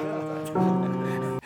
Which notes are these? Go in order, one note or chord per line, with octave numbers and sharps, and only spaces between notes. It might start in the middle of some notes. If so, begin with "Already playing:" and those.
Already playing: D#3
C3 F#3